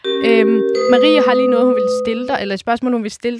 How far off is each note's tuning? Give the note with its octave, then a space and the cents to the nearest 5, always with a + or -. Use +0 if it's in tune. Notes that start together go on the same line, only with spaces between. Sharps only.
C#4 -25 G4 -15 A#4 +0
A3 -40 B4 +35 D#6 +0